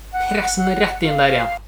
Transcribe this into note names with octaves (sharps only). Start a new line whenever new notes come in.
F#5
F#5
F5